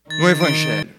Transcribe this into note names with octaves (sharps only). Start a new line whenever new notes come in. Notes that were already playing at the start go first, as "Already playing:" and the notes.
D#3 A6
D7 G7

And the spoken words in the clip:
no Evangelho.